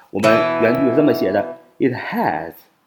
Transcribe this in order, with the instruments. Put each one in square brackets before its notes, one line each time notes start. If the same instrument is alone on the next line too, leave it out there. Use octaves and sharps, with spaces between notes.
[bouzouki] B2 E3 B3